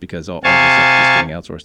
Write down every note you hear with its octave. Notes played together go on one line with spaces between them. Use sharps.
C3 F5 G#5 A5 C#6